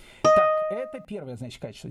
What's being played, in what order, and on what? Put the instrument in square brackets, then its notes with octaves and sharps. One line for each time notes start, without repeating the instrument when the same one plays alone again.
[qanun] D#5